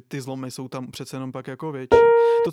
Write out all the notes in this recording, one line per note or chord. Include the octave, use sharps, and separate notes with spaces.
A#4